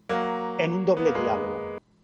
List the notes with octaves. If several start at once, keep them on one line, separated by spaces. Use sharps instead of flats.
F#3 A#3
B3
A#3
G#3 B3